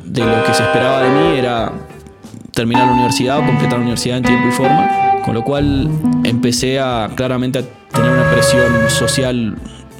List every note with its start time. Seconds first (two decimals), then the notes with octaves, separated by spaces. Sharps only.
0.20 C4 F4 G4 A#4 B4 D#5
1.01 G#3 B3 C#4 G4
2.74 C#4 A5
3.37 D3 B3
4.25 B3
4.64 G4
5.60 D1
5.83 D#3
6.04 B3
7.94 E2 C3 D#3 C#5 E6